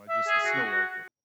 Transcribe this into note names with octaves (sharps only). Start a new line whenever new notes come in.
E5
G#4
F#4
F#4